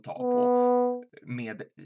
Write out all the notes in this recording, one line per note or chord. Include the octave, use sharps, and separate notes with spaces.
B3